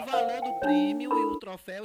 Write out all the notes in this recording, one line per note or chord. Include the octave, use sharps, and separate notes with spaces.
A#4 C5 F5 F#5
G5
D4 D#4 C#5
E4 A4 A#4 B5